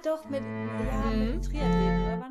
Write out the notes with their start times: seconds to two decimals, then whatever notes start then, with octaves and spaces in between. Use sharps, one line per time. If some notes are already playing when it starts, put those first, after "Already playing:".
0.25 A2 A3
0.83 F#1
1.56 F3 A4